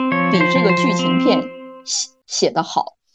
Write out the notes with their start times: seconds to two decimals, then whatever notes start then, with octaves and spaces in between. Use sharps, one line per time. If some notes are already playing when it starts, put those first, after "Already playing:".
Already playing: C4
0.12 F3 C#5
0.34 F3
0.41 C5
0.55 F3
0.69 C5
0.78 F3
0.99 C4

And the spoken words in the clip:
比这个剧情片写写的好。